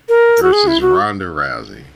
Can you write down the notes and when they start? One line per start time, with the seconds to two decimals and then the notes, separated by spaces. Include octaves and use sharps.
0.09 A#4
0.43 F#4
0.52 G#4
0.67 E4
0.81 F#4